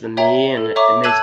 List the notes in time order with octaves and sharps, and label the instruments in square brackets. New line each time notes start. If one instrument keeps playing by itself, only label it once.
[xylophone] C#5 E5 G5 A#5
A4
C#5 E5 A#5 C#6 D6
A5 E6 F#6 G#6 D#7 F#7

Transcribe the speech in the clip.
than me, and it makes